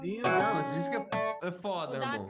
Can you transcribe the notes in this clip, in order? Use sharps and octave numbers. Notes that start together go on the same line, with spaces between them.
E3 F#3 E4 F#4
C#4
A3